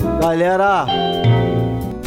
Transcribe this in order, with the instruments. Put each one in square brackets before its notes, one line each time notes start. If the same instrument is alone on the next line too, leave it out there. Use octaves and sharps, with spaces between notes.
[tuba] F2 [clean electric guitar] G4 F5 G5
[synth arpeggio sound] A#2